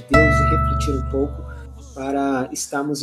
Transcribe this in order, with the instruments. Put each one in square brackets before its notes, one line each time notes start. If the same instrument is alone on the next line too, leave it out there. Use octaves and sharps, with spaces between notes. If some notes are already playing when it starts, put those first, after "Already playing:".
[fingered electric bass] C#2 A#2 [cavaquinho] E5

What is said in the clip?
Deus e refletir um pouco para estarmos